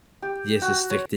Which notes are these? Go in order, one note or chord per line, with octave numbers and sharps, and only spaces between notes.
G4
F#4
C#5